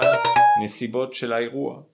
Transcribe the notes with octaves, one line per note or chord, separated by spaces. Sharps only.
E5
A#4
A#4
G#5